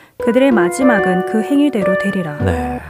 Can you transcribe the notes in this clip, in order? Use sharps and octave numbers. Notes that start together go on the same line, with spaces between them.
B4
F4
D5
F#4
D5
B3